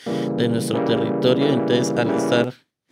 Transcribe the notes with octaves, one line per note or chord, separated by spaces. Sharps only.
C#3 E3 G3 A#3
C#3 E3 G3 A#3
C#3 E3 G3 A#3
C#3 E3 G3 A#3